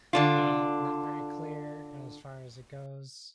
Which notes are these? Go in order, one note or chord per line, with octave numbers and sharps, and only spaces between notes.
D3 D4 F4